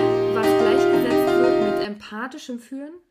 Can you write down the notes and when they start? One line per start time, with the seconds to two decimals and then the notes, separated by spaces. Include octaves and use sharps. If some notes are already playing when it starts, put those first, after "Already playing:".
Already playing: A#2 F3 D#4 G4
0.43 D#4 G4
0.60 F4
0.78 F4
0.93 C3 F3 D#4
1.10 D#4 G4
1.27 F4
1.44 D#4
1.61 F4